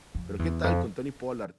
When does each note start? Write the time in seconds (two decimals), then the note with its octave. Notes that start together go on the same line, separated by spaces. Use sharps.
0.15 F2
0.39 E2
0.64 F2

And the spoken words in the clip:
Pero ¿qué tal con Tony Pollard?